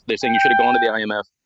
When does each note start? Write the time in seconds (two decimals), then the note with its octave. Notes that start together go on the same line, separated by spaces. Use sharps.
0.25 G5